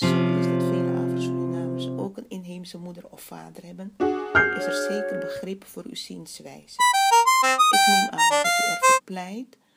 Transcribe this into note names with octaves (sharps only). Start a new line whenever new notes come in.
C3 F3 C#4
D4 F#4 G#4
F6 G6 C7
C#5
B5
G5
A#4
C6
C4
D#6
G5
A#5
D4
F5
C5